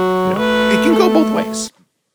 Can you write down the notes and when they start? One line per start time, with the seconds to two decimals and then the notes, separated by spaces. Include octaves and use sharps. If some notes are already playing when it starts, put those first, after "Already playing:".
Already playing: F#3 F#4
0.38 A3 B4
0.92 A4
1.44 A3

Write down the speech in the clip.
Yeah. It can go both ways.